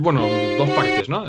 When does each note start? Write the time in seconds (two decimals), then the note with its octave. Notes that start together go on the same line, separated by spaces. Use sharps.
0.19 D#4 F4 G4 C5
0.67 D#4 F#4 G4 C5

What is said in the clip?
Bueno, dos partes, ¿no?